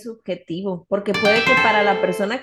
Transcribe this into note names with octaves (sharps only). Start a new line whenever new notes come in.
D5
G5
E5
C5
A4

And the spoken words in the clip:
subjetivo, porque puede que para la persona